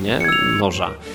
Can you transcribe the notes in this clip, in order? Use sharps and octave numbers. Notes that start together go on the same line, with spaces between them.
E6 G#6 C#7 F7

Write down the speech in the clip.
nie? Noża.